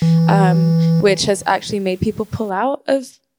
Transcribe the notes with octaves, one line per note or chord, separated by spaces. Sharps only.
E3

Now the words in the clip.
um, which has actually made people pull out of